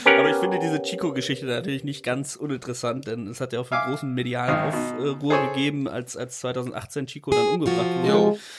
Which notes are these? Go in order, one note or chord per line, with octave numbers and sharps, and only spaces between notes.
B3 C#4 G4 A#4 F#5
E5 F5 G#5 D6
G#1 D#3 D#4 F5
B2 D#4
G#4 A4 C5 C#5 G#5
G#4
F3 F4 F#4
G#3